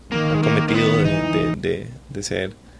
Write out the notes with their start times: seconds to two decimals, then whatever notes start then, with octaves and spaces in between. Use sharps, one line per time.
0.11 D#3 A#3
0.34 G#3
0.43 A#3
0.68 A#3
0.74 B3
1.05 E3 D#4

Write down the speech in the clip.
acometido de, de, de, de ser,